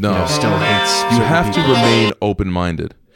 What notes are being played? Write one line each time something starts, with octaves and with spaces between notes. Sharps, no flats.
C3
D3
C3 D#3
G3 A#3
D4
C4
A#3
G#3 C4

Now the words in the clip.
No. you know, still hates You have to remain open minded.